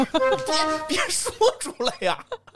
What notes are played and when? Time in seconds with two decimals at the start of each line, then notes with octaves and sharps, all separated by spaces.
0.20 C4 C5
0.49 D#4 D#5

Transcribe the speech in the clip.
别别说出来呀，